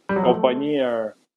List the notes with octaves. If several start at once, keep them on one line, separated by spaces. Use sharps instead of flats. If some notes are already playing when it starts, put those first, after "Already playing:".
G3
F#3
F3
A3